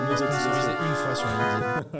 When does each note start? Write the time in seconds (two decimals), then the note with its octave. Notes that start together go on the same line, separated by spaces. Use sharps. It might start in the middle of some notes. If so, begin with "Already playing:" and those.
Already playing: D4 G#4
0.10 B4 D#5
0.21 D5 F5
0.32 D4 F#4
0.75 D4 F4 G#4
1.17 B3 F4 G#4 D5 F5
1.39 B4 D#5
1.60 B3 F4 B4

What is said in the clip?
médiatisation. On a sponsorisé une fois sur LinkedIn.